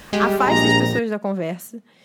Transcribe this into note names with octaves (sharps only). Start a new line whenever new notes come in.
G3 G#3 G4
A#1 A#5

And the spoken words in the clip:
afasta as pessoas da conversa,